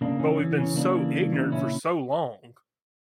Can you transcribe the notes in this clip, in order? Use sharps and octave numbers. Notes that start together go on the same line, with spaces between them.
C#3 A#3 D4
E3 C#4
E3
C#3 C#4
C#3 A#3 D4
E3
E3
C#3
A#2 C#4 E4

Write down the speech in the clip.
But we've been so ignorant for so long